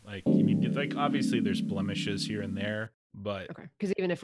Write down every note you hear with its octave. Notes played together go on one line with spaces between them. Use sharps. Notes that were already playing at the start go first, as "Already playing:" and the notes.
D#3 F#3 G3 A3 C4 D4